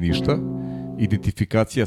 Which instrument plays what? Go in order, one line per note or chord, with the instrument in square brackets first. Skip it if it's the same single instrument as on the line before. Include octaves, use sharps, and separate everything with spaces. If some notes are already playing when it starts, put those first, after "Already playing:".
[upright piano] C2 C3 F#3 C4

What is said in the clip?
ništa, identifikacija